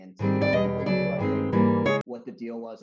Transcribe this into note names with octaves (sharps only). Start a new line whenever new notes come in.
G#2 D#3 G3 C4
D5
E2 B2 G3 D#5
D2 C#3 F#3 D5
G2 D#3 G#3 C4
G#2 E3 G3 A#3
C#3 G#3 C#5